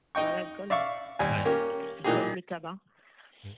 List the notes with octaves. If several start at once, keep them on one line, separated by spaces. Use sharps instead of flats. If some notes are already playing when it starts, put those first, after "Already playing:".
D#4 D#5 G5 C#6
D5 E5 F5 C#6
D#2 G3 G#5
A#3 C#4 G4 A#4
A#2 E3 A#3 D#4 G4 G#4